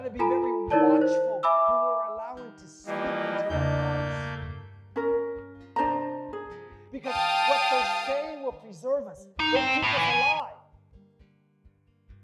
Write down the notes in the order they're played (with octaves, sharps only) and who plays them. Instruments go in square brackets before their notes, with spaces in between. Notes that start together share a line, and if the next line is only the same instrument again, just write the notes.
[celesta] F4 A4 G#5 A#5 B5
D#4 E4 A#4 C#5 D5 A5
C5
E5 G#5 B5 D6 E6
[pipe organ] E3 F3 A#3 [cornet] G3 [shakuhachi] D#5
[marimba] E2 C#3 [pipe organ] A3 A#3 G6 [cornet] D4
[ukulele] C#4 A#4
D4 C5 D#5 A#5
G#4
[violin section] F5 G5 A5 D#6
[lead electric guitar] D#4
C4
A2
E3
G#5